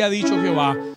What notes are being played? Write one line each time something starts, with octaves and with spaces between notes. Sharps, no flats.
C#4 E4
A4
B4
A4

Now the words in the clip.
ha dicho Jehová,